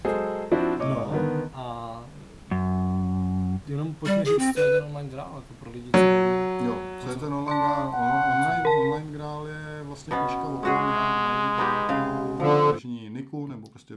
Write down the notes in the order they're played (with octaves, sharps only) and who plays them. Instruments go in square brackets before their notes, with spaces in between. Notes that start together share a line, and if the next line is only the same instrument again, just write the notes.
[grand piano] F#3 G#3 G#4 A4 C5
F3 C4 D4 E4 F#4
C#5 D#5 D6
D3 D#3 B3
[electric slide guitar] F#2
[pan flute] G3
G#4
C4
B4
[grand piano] F#3
[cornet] D4 [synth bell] A5 C6
[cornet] F#5
[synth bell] A#4 A5
[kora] B2 B3 C#4
[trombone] G#3 [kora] C#4 F#4 G#4
[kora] B3 D#4 G4
C#3 F5
[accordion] D3 [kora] F3